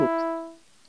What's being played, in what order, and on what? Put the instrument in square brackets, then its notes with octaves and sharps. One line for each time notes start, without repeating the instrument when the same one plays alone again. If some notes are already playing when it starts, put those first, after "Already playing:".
Already playing: [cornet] E4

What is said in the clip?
Lux.